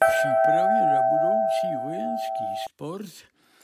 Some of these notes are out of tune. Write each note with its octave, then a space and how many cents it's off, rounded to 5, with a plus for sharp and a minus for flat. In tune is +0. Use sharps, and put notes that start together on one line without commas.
E5 -5 G5 -25